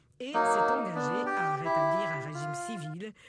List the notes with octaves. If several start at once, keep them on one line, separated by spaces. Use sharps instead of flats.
F#3 A#3 D#4
B3 D4
G4 G5
E4 G4 E5
F4